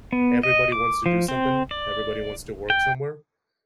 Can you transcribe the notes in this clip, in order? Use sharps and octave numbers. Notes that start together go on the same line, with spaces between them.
B3
D#5
D6
F3
C4
D5
G5